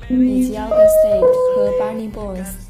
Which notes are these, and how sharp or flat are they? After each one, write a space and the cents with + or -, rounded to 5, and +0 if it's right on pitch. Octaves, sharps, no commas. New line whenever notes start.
C4 -45
D#5 +15
B4 +40